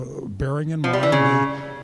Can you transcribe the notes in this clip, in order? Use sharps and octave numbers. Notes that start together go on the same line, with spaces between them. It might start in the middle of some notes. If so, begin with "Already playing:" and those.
F3
G3
E3
C#3